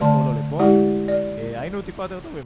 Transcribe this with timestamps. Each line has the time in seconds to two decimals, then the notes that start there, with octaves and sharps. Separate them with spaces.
0.01 D3 A3 D5 A5 C6
0.59 G#3 E4 G4 D5 F#5
1.08 D5